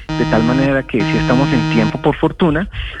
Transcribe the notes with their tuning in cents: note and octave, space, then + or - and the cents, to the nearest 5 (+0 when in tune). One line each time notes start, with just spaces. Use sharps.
D#3 +15
D#3 +20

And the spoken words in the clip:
de tal manera que si estamos en tiempo por fortuna